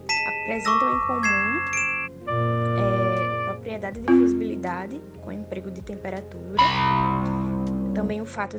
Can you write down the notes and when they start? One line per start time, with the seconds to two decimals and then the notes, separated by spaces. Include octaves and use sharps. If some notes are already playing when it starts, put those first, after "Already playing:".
0.09 A5 B6 D#7 E7
0.65 C#6 D6 E6 A#6
1.23 G#6 C7 E7
1.73 D7 E7
2.28 A#2 D5
4.08 C4 F4
6.59 C2 B5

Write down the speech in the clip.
apresentam em comum é, propriedade de fusibilidade com emprego de temperatura, também o fato